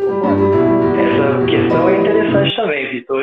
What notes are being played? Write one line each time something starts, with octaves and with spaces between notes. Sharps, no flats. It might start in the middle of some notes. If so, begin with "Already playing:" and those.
Already playing: G4
G3
G2
G3
B2 E4
G3
E2
G3
B2 G4
B2
E2
B2
E3 B4 D#5
G3
E3
E3
C#3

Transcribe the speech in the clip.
Concorda? Essa questão é interessante também, Vitor.